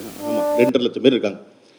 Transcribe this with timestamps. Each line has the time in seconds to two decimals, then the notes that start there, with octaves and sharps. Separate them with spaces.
0.21 D4